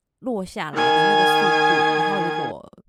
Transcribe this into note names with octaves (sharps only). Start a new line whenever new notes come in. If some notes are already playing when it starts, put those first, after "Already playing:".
D#3 G#5